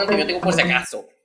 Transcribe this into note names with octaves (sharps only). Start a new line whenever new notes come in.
G#3
G3
F3
E3
F3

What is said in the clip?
antibiótico por si acaso.